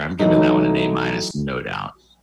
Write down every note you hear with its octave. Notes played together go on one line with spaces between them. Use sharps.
E3 F#3 A3 D#4